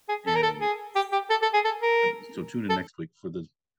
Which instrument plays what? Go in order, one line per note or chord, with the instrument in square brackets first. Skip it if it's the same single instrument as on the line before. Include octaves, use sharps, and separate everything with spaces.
[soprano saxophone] G#4
A4
A#4
A4
G#4
G4
G4
A4
A4
G#4
A4
A#4
A4